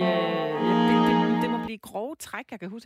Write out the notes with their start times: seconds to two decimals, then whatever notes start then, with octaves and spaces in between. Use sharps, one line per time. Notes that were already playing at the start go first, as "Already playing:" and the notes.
Already playing: F#3 A3 C4
0.54 F3 A#3 D#4 G#4